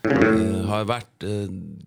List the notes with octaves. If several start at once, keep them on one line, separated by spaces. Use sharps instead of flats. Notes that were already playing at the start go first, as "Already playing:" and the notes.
A2
C#3
F#2
A2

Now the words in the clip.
eh, har vært, eh,